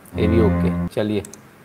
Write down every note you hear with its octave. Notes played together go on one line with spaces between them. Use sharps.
F2